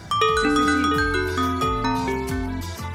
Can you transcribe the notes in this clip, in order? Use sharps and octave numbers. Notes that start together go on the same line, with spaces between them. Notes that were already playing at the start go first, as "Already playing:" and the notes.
D6
A4 D#6
F#6
D4
D#6
D4 F#6
D#6
A4
G6
F#4 F#6
C4 D#6
A4 D#6
C4 A#5
G4
C4